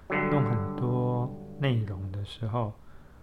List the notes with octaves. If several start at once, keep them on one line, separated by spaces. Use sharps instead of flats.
G2 D3 F#3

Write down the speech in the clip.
弄很多内容的时候，